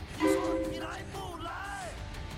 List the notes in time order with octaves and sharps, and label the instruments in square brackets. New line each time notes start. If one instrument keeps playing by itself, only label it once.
[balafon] D#4 E4 G4 C5